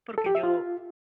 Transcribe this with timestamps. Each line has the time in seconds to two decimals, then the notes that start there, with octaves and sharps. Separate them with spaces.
0.18 A4
0.26 G4
0.35 E5
0.43 F4